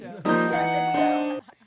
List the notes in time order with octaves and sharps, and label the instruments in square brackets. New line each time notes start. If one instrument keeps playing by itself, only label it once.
[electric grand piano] F3 G3 A#3 [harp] D#4 A#5 G6
[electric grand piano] E3 C#7 [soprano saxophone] F#5
[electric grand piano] D4 D#5 [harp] C5